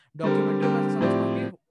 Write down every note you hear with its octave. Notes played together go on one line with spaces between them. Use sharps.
D3 G3 C4 G4 A#4
D3 G3 C4 G4 A#4
A2 F3 C4 G4 D5